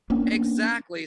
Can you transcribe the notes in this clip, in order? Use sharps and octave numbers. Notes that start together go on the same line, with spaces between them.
A#3 B3 C#4 D4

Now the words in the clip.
Exactly.